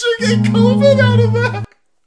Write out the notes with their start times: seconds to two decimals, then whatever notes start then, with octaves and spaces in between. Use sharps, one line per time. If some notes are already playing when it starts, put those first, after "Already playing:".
0.20 A#2 G#3
0.54 G#3
0.88 A2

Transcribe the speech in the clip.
you get COVID out of that?